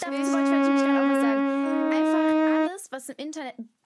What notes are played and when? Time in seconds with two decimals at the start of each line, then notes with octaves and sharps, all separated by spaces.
0.10 C#4
1.69 D#4